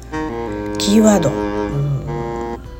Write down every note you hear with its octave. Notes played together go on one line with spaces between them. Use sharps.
D#3
A#2
G#2
A#2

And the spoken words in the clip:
キーワード、うん。